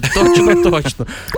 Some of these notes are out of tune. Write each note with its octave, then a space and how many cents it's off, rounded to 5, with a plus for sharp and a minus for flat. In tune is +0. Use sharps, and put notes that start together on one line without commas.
F4 -5